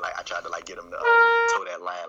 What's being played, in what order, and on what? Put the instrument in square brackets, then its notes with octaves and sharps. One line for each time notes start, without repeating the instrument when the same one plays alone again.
[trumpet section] A#4